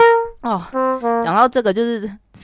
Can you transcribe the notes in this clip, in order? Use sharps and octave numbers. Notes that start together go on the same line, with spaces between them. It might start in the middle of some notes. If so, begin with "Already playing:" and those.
Already playing: A#4
C4
A#3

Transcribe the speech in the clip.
哦，讲到这个就是